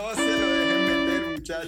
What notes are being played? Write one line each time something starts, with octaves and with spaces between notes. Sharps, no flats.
C#4 E4 D5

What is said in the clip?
No se lo dejen meter, muchachos.